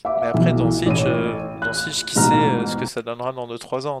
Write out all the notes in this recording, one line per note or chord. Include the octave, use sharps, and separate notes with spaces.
E5 D6
B1 B2 E3
A1 C#5 D#7
F#6
A1 G#2 B2 A#5 F6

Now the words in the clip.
mais après, dans Sitch, dans Sitch, qui sait ce que ça donnera dans 2-3 ans.